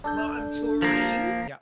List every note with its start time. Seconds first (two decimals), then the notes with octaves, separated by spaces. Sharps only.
0.04 D4 A4 G6
0.82 F3 A#3